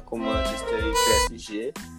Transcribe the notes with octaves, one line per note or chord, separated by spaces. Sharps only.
C4 E5
A#4
B4